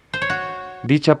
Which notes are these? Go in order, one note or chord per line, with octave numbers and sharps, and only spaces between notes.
C5
C#5
F#4